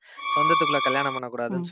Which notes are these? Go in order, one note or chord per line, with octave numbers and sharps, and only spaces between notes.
C#6 D6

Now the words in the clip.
சொந்தத்துக்குள்ள கல்யாணம் பண்ணக்கூடாதுன்னு.